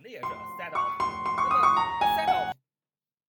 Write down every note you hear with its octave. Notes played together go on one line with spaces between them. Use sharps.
C6
C#6
C6
C6
C#6
D#6
C#6
A#5
G#5
F#5